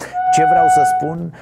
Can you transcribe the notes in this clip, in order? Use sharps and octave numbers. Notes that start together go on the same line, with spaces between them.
F#5